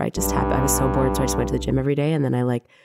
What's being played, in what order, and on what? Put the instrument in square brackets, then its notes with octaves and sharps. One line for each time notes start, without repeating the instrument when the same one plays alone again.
[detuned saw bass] B1 [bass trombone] G2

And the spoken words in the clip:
I just happened, I was so bored. So I just went to the gym every day and then I like